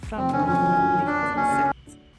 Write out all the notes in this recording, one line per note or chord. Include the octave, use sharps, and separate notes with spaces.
F1 C4
D3 C#4
F2 C#4
F#3
F#2
F#3
D3 D4
A#3
F#1 C#4
C#3